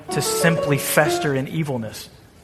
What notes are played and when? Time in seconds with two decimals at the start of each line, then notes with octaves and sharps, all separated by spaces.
0.08 A2 F#3 F#4
0.25 A4
0.41 C#5
0.57 C#5
1.05 F4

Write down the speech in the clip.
to simply fester in evilness.